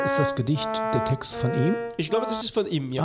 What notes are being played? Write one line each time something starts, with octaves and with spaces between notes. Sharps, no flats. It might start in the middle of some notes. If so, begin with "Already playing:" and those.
Already playing: C#4
A3
A#3
A3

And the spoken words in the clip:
Ist das Gedicht der Text von ihm? Ich glaube, das ist von ihm, ja.